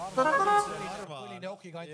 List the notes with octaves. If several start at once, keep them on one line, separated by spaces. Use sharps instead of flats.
C4
D#4
C#5
G4
G#4